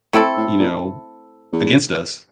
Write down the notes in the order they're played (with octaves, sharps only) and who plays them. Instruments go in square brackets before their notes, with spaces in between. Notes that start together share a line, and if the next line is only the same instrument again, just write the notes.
[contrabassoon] A2 [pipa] A3 C4 E4 A4
[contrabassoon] A2
A#2
E2